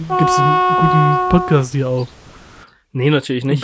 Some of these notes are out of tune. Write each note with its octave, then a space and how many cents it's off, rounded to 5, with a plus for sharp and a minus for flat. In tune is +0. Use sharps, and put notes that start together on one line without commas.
F#4 -20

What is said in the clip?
gibst einen guten Podcast hier auf. Nee, natürlich Und nicht.